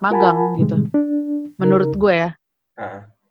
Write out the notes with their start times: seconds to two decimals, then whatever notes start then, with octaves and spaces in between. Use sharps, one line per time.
0.11 F4 A#4 F#5 G#5 A5 B5
0.58 A2 C3 D#3 G3 G#3
0.94 D4
1.60 C#3 D#4 A#4
1.93 D2